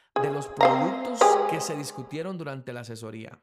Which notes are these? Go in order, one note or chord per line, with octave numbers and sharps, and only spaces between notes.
G#4
C4 F5 A#5
G#3 G4 G#4